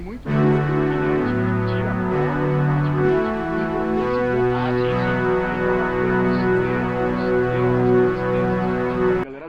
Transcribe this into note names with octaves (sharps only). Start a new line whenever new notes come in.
E2 D3 A3 F#4
A2 F#3 B3
F#2 D3 B3 F#4
E3 A3 F#4
B2 B3 F#4
E2 B2 F#3 B3 F#4